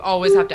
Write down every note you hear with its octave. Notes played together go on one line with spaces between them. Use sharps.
G4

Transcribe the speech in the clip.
always have to